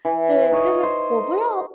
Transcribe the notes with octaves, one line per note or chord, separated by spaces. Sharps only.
E3
D#4 C#5 D#5
C5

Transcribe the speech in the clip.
对，就是我不知道